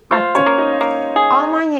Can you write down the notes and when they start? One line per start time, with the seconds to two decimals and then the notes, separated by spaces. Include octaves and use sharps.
0.11 F4 C5 C6
0.35 C#4 C#5
0.46 A#3
0.58 D#4 D#5
0.81 A#3
1.16 G#4